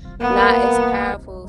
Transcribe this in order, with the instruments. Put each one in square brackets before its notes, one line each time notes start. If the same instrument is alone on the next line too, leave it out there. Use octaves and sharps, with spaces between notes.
[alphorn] A#3 [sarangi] B3